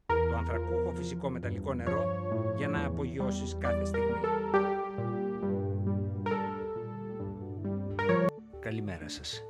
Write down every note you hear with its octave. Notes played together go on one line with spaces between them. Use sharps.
E2 A#4
F3
F3
G2
F3 C#5
A2
E2
G3
E2 D5
A#4
G3
A4
G3 G4
A#2
G2
G3
A#4
G3 A4
A#2
G2
G3
A#4
F3 C#5